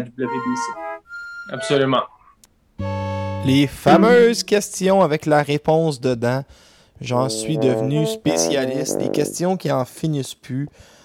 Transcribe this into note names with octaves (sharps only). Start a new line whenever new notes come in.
A#4 A#5 C6 F6
E4 G#4
F6
A4 E5 F#5 F#6
G2 A4 C#5
F#3 G3 E4
A2
A2
A3
E2
C3
G1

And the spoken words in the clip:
WBC? Absolument. Les fameuses questions avec la réponse dedans. J'en suis devenu spécialiste. Des questions qui en finissent plus.